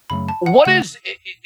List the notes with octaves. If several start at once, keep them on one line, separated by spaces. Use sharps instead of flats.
F#2 C#3 F#3 A3 B5
A5
F#5
C#3 A3 F#5